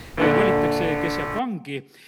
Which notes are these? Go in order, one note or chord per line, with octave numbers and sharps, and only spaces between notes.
A#1 D3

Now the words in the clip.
eh, valitakse, kes jääb vangi.